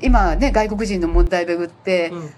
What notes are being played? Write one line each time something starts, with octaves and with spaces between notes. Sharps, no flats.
F1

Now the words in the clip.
今ね外国人の問題をめぐって、うん。